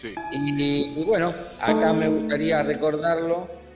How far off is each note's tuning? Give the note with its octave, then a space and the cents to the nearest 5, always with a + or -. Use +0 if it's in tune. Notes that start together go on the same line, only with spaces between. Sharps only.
E4 +0 G#5 +30
A3 +0 D#4 +0